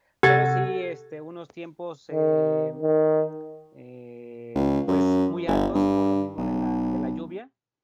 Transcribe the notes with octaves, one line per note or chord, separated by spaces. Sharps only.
C3 G4 A4 F#5 G#6 A6
D#3
D#3
C#2
F#2
G1
G2
B1